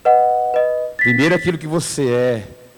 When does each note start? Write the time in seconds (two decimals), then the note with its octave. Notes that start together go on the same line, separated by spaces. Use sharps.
0.05 B4 D#5 F#5
0.54 B4 D#5
0.99 A6 B6